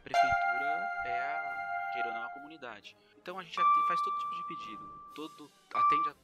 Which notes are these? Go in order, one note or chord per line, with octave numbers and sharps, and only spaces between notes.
F5 G5 F6 C7
D6
D6